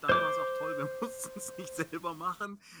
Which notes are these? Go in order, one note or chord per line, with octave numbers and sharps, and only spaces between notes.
C5 D6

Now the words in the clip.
Dann war es auch toll, wir mussten es nicht selber machen.